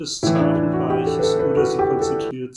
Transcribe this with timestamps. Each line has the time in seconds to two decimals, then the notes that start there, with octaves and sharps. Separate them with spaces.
0.23 A2 E3 E4
0.39 D4
0.56 E4
0.73 F#4
0.90 G4
1.07 A4
1.19 B4
1.23 A4
1.39 B4
1.56 F#4
1.79 G4
2.01 A4